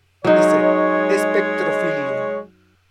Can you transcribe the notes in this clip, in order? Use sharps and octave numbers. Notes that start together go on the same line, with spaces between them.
F#3 G#3 D#4 C#5